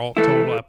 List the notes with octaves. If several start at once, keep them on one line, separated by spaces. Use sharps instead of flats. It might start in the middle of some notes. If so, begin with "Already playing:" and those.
E3 A3 E4 A4